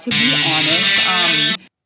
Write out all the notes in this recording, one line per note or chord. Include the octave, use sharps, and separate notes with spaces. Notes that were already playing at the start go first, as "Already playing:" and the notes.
D3
C#3
A3
G3
A3
B3
A3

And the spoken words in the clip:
To be honest, um,